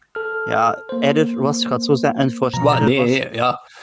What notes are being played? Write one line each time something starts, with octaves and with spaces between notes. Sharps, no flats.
A4 F6
A#3 C5
B2 F3 A#5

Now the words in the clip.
ja, error was, gaat zo zeggen, enforced Wat, nee, nee, ja,